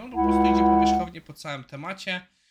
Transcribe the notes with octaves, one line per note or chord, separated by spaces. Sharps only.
C#2 E4 F#5